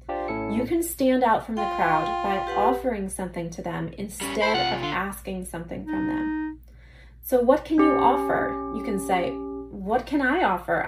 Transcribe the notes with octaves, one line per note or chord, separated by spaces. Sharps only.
D4 F4 G4 C5 D5
A2 C#4 E4 A4 C#7
F4 G5
G4 B4 F#5
G3 C#4
C5 E5 B5
C3 F4 F#5
D3 F4
D#4
C#4 G4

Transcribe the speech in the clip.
you can stand out from the crowd by offering something to them instead of asking something from them. So what can you offer? You can say, "What can I offer?